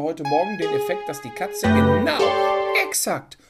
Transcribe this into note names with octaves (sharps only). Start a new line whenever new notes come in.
G#5
G#4
F#2 A3 G4 B4 G6 A#6
G4 A4 C#5 D5 C6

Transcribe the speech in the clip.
heute Morgen den Effekt, dass die Katze genau, exakt,